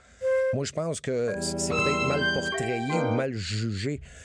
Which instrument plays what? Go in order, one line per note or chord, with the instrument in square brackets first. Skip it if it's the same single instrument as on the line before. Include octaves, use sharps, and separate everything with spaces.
[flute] C5
[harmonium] E2 G3 [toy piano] D5
[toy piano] A#4 [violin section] C6 E6
[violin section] G6
[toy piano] G4 E5 F5 [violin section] G5
[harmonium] A#3 D4 D#4 [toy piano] F#4 B4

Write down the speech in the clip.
Moi, je pense que c'est peut-être mal portrayé ou mal jugé